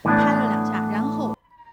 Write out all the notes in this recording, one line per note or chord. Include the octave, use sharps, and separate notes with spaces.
A2 E3 B3 D4